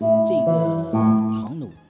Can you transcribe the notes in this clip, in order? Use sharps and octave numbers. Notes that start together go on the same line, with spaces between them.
A2 E4
E3
A2